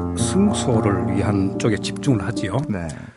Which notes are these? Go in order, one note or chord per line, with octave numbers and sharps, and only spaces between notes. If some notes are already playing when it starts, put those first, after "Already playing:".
Already playing: F2
A#2
A#1
A#2
A#1
G3
D4
G3
D4
D4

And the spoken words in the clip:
승소를 위한 쪽에 집중을 하지요. 네.